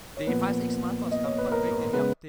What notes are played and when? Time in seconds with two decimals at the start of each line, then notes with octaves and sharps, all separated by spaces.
0.17 C#5
0.27 A#2 F3 B3 B4
1.11 D#5
1.25 C#5
1.38 B4
1.52 A#4
1.93 C#3 G#3 B3 B4